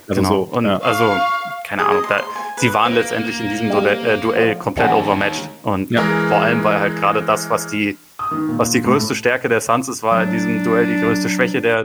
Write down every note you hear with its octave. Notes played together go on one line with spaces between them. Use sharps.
F5 C#6
G#4
D#5
C6
C6
G#5
B4
A#3 B4
G3
F3
A#1 D#2 C#4 F#5
E3 G#3 A#4
D#6
D#3
A#2
A2
F#3 D4